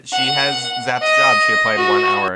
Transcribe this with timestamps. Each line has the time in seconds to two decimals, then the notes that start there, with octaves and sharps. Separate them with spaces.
0.13 F#5
1.02 D#5
1.76 F#4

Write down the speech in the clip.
she has Zapp's job. She applied one hour